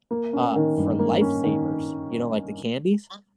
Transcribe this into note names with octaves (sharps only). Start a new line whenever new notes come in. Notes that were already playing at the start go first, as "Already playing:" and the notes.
A#3
C#4
D#3
G2
A#3
C#4
D#3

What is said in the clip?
uh, for lifesavers. You know, like the candies